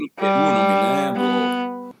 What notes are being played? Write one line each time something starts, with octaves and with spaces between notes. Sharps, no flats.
G3
B3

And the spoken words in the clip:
no Peru, não me lembro.